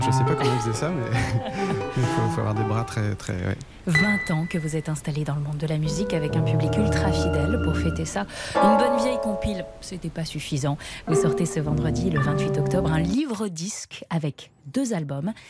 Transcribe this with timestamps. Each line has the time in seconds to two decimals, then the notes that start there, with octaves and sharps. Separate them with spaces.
0.01 C3
0.26 A4
0.39 G#4
0.74 F#3
0.88 F#3
1.14 C4
1.58 G4
1.81 B4
2.03 E3
2.40 A2
2.56 G4
3.95 B6
5.85 G3 A3 C4 B4
6.29 F#2 A#2 D#3
6.67 E2 D4 F6
7.11 G3
7.51 A#1
8.55 A3 C#4 C5 D5 B5
11.07 A#3 G4
11.65 D2 A#2 A3 B3
12.16 C#3 G3 G#3 D6 A6
12.74 D2 A#3 C#4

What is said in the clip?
Je ne sais pas comment ils faisaient ça, mais il faut, avoir des bras très... très 20 ans que vous êtes installé dans le monde de la musique avec un public ultra fidèle. Pour fêter ça, une bonne vieille compile, c'était pas suffisant. Vous sortez ce vendredi, le 28 octobre, un livre-disque avec deux albums,